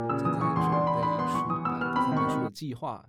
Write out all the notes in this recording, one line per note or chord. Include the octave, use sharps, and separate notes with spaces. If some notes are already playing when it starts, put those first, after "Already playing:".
Already playing: A#2
C#3 E6
E3 D#6
E3 C#6
E2 C6
D4 C6
D4 B5
D4 B5
B3 C6
E3 C#6
E3 D#6
B3 E6
B3 F6
C4 B5
D#3 C#6
D#4